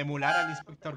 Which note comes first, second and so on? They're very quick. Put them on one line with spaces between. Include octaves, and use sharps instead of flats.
G#5 G5 F#6 F6 F5